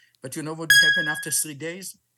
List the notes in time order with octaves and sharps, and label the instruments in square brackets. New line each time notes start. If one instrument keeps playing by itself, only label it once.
[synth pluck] G#6